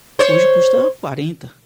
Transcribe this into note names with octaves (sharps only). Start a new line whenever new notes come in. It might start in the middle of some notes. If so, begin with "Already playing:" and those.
C5 C#5